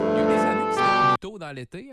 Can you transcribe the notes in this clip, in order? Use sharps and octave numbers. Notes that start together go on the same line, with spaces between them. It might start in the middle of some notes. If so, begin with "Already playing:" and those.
Already playing: G2 F3 A3
A4
B2 G3 G4